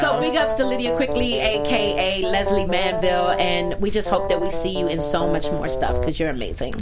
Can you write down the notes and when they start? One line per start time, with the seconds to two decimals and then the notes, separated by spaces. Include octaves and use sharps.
0.11 A3
0.17 B3
0.39 A3
0.62 G3
0.85 E3
1.08 D3
1.31 C3
1.54 D3
2.23 A3
2.46 G3
2.69 F3
2.80 G3
2.92 A3
3.03 G3
4.05 F3
4.18 G3
4.29 G3
4.41 G3
4.52 E3
4.75 D3
4.98 D3
5.20 D3
5.44 D3
5.66 C3
5.89 B2